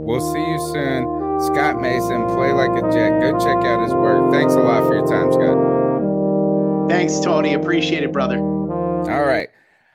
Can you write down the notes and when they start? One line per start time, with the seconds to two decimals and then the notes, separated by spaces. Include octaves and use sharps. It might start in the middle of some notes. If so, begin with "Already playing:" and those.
Already playing: D#2 D#3
0.13 F4
0.66 F4
1.19 G4
1.72 C2 A#2 F3 F4
2.80 D#4
3.33 F4
3.87 F2 C3 D#3 F4
4.40 D#4
4.93 C4
5.45 A#3
5.99 F2 D#3 G3
7.05 G3
7.59 F3
8.13 D#2 D#3 G3
8.66 F3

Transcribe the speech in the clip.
We'll see you soon. Scott Mason, play like a jet. Go check out his work. Thanks a lot for your time, Scott. Thanks, Tony. Appreciate it, brother. All right.